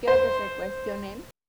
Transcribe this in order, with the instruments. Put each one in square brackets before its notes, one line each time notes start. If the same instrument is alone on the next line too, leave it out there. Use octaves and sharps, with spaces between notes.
[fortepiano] C5